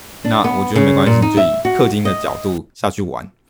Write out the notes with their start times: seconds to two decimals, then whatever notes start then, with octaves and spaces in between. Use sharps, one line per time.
0.24 D4
0.44 B3
0.76 C#3
1.06 A#2
1.22 D#4
1.37 E5
1.65 F#4
2.05 D#5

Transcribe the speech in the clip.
那我觉得没关系，你就以氪金的角度下去玩。